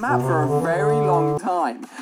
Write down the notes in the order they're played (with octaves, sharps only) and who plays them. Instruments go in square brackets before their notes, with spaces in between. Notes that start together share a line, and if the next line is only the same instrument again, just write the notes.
[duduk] B2
C3
C3
D3
E3
D3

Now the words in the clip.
map for a a very long time.